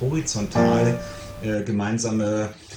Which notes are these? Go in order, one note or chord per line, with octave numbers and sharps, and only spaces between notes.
A#2 F3 A#3 D5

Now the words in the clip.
horizontal äh, gemeinsame